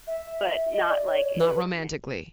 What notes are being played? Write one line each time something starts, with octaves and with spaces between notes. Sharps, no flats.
E5
D#5
D5
C#5
B4